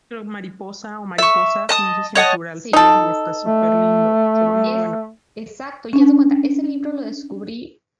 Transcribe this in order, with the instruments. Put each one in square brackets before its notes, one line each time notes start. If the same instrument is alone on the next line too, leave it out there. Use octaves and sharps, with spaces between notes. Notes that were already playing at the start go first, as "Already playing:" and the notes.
[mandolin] E5 C#6
D#5 A5 D#6
C#5 D#5 F#5 A5
[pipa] D#4 A4
[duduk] A3
[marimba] C#4 D4